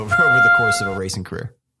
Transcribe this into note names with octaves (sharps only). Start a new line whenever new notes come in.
F5